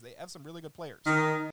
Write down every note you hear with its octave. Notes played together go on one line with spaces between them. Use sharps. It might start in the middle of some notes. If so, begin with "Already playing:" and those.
D#3